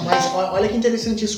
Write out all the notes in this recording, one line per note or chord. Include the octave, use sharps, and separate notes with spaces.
C4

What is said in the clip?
Mas olha que interessante isso